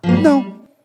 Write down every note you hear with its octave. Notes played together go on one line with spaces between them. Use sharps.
F3
A#3
G3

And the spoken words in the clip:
Não.